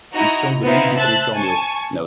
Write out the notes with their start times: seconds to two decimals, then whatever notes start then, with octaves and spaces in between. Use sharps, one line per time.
0.12 D#4 E4 F#4 D#5 A#5
0.64 B3 C4 D#4 E4 E5 F5
0.97 C5 E5 A5 E6 F#6 A6
1.34 G#5 A5 C#6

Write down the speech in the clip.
Isso é um grande diferencial meu. Né? Eu